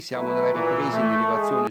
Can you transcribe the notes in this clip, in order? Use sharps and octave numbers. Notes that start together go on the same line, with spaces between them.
E3 F#3 A3 E4 B4
A#2 E3
A3
G#3 G#4